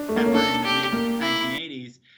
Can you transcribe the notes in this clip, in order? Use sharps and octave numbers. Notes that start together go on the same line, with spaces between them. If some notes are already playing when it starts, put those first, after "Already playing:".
Already playing: D4
A3
A#3
C#4
D4 A4
G4
A#3
E4